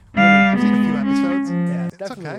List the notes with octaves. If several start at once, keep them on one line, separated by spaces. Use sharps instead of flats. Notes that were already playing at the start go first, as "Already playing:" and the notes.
G3 F5
G#3 B3
C#4
F3